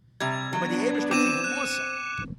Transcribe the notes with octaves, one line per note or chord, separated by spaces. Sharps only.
C3 G3 G#6
F#3 B3 D4
C4 D6 D#7 E7
F#6 C#7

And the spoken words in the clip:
And by the Abishter, it's even more so.